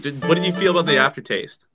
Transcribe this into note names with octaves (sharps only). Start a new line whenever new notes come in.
F3 E4 A4 D5
F#3 E4 A4 D5
F#3
F3
G#3 E4 A4 D5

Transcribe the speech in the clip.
Did, what did you feel about the aftertaste?